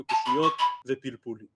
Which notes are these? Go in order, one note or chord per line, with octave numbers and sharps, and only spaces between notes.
A5
B5
C#6
B5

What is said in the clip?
וקושיות ופלפולים.